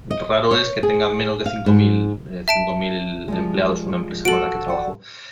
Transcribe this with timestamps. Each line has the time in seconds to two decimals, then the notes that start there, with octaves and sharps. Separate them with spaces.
0.11 D#5
0.51 C#5
0.83 G#4
1.46 F5
1.66 G#2
2.48 E5 A5 D7
3.28 F3 G3 G#3
4.25 F#4 A4 D7 F#7
4.68 D5 F#5 G5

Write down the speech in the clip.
Raro es que tengan menos de 5.000 eh, empleados una empresa con la que trabajo.